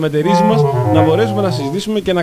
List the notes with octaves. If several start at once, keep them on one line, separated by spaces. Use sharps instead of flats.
F3
D3
C#3
B2
G#2
G#2
A2
B2
C#3